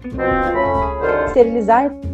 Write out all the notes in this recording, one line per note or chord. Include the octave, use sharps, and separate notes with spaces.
B2 F3 C4
A3 C#4 B5
C2 F#2 D3 D#3 F4 C5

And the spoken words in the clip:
esterilizar